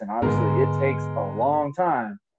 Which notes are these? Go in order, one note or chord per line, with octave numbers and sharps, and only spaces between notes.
G#2 D3 G#3 B3 A#4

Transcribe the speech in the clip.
And obviously, it takes a long time